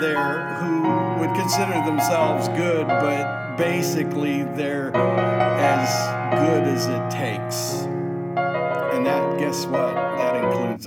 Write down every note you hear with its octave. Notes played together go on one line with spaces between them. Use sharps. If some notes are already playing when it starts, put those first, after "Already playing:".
Already playing: C#3 F3 F6 F#6 G#6 A#6
G#5 B5
A#2 F#3 F#5 A#5
F5 G#5
F#5 A#5
F5 G#5
A#2 F#3 D#5 F#5
C#5 F5
C#3 F3
A#2 F#3 B4 D#5
D#5 F#5
D#5 F#5
F5 G#5
A#2 F3 D#5 F#5
C#3 F3
C#5 F5
B4 D#5
B4 D#5
C#5
B4
C#3 F3 A#4 C#5
B4 D#5
C#5 F5
B4 D#5
A#2 F#3 B4